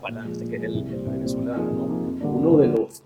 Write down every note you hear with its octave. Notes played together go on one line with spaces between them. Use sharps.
A#2
F3 G#3
A#2
F3 G#3
C2
A#2 G3 C4
C2
A#2 G3 C4
C3
F3 A#3 D#4 G#4
C3
F3 A#3 D#4 G#4
F2
D3 G3 A#3 D4
F2
D3 G3 A#3 D4